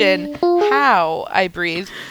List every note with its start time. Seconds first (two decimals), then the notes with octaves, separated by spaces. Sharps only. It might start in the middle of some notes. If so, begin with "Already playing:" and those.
Already playing: D4
0.43 F4
0.61 G#4